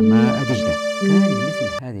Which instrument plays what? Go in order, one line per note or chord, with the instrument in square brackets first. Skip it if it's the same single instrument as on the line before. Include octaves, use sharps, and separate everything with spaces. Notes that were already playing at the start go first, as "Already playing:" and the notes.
Already playing: [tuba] A3 [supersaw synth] D5
[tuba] G3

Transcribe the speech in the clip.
ماء دجلة كان لمثل هذه